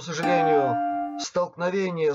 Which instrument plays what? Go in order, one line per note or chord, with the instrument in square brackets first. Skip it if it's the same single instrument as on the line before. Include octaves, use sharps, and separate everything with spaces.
[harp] D4 [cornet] F5 [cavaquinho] G5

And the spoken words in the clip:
сожалению, столкновение